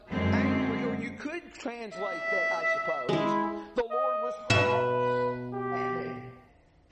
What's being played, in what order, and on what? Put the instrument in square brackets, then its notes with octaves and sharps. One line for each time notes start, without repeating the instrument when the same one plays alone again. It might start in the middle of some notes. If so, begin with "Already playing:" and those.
[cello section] F#2 D3 G#3 C4
[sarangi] E5
[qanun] G#3 E4
[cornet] D#5
[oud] B2 E5 [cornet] B4
[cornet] G4